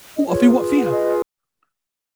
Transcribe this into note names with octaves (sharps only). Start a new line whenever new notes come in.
D#5
F4 G#4 B4 C#5
F#5
F5
D#5